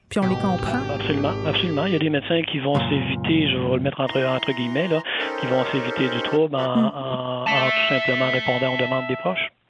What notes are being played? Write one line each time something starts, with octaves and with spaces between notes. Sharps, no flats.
G#1 B2 G4
C#2 F#2 A#2
E3 A#5 C6
C#4 D#4 G4 A4 A#4 C5
F#3 A#3 C#4 F#4 A4 B4
E5 A5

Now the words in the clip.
puis on les comprend. Ah, absolument, absolument. Il y a des médecins qui vont s'éviter, je vais le mettre entre, entre guillemets, là, qui vont s'éviter du trouble en, hmm. en, tout simplement répondant aux demandes des proches.